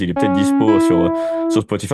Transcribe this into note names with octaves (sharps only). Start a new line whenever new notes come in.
C#4
E4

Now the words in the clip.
Il est peut-être dispo sur sur Spotify.